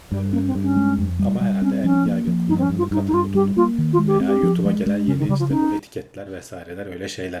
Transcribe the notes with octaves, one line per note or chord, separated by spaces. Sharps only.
G2 G3
A#3 C#4
C4
G2
C#4
G#3
F2
G3
G3
C4 C#4
F3 C#4
A#3
F3
G2 D#4
C4
C#4
G2
F4
G2 D#4
D#4
G2 F4
G3 G4
A#3 F4
D#3
F4
G#3
G4
C4
G4
F3
G#3
G#3
C#3 C#4
D#3
C#3 G3
F3
C#4 D#4